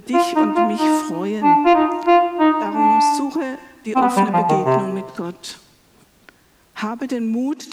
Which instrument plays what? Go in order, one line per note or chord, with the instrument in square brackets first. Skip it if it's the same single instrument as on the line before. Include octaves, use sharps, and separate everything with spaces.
[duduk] F4
D#4
F4
D#4
D4
F4
D#4
F4
D#4
D4
C4
B3
G3
F3
D#3
C3